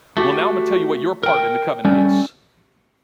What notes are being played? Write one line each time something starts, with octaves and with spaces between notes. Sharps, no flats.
A3 F#4 G4
A#4 G5
G3 A3 C#4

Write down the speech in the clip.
Well, now I'm going to tell you what your part in the covenant is.